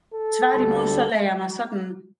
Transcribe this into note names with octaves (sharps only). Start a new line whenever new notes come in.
A4
D2 D3 G3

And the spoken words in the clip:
tværtimod så lader jeg mig sådan